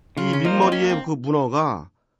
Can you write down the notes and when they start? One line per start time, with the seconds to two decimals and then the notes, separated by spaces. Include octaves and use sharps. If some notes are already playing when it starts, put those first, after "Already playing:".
0.17 C#3 F4
0.33 C#4
0.45 F3 A#3 D#4 F4 C5
0.62 C4
0.72 A#3 C#4
0.89 C4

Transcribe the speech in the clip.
이 민머리의 그 문어가